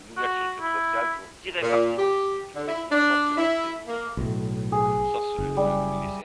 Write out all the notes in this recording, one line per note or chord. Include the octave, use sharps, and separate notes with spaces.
F#4
E4
A#2
G4
D3
E4
D4
E4
A#3
B1 A2
G#4
F#1
G3 E5